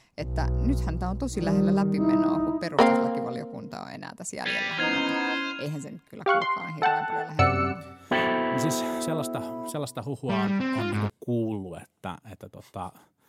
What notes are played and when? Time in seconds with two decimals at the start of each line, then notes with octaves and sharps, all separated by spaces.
0.20 B1
1.35 D#3 G3
2.00 D#4 E4
2.79 A#3 C4 F5
4.46 G3 G#6 D#7 F7
4.78 B3 C#4 D#4 E4 C5 F6 G#6 F7
6.26 G4 F5 C#6 F#6
6.42 C6
6.82 A4 F#5 G5 A5
7.39 F#2 C3 D5 F#5 E6 C#7
8.11 B3 E4 F#4 A4 C5 G5
10.29 G3
10.48 G3
10.60 C4
10.79 F4
10.93 G#2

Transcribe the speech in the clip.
että nythän tämä on tosi lähellä läpimenoa, kun perustuslakivaliokunta on enää tässä jäljellä. No eihän se nyt kyllä kuulkaan hirveän paljon lähempänä ole. Siis sellaista, sellaista huhua on, on niin kuullut, että, että, tota,